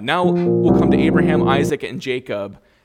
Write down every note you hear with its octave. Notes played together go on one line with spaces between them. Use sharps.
F3
A#2
C2
C2
F3
A#2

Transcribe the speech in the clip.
Now we'll come to Abraham, Isaac, and Jacob.